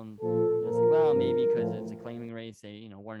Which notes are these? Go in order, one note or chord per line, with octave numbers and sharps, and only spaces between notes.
A#2 F3 A4
A#2 F3 A#4
G2 F3
A2 F3